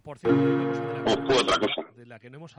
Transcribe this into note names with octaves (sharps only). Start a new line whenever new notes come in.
A#2 C#3